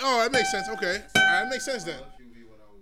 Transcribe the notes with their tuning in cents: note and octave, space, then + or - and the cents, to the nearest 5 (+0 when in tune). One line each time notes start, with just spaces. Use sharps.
G5 -20
G5 -40